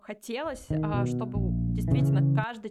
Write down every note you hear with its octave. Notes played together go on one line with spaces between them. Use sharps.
D#3
B2
A#1
C#3 E3